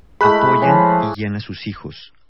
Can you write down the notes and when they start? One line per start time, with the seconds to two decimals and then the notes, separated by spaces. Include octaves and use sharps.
0.21 G#3 A3 E4 G#4 B5 F#6
0.62 E3 F3 C#5 G#5